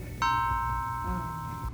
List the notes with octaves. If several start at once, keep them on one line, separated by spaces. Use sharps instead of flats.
A#5 C6 E6 G6 C#7